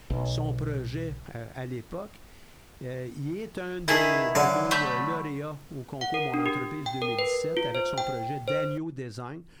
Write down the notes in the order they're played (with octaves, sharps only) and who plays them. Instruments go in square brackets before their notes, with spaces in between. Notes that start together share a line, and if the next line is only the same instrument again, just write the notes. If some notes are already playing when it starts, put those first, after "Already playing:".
[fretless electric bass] B1
[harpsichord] D#3 A4 [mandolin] B3 E4 G#4
[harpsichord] D3 F#3 F5
[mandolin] A3 B5 G6
[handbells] F#5
A#4
D4
G4
G5
A#4
B4
F4
C5
G5
C5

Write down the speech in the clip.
son projet euh, à l'époque. Euh, il est un des, de nos euh, lauréats au concours Mon entreprise 2017 avec son projet Daniel Design.